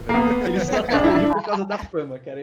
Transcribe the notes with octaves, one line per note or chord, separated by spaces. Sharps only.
A#3
B3
D4
E4
D4